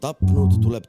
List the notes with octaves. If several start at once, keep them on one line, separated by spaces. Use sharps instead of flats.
F#2
F#2
A2